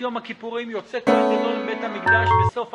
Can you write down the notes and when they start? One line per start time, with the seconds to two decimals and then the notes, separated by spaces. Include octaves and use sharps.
1.07 A3 B3 C#4
2.06 F#2 G6
2.26 A2 A#5